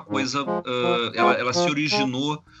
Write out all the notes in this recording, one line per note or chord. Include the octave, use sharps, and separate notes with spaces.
G#2
F3 G#3
F3
G#3 B3 F4
F3
G#3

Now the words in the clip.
coisa, ah, ela, ela se originou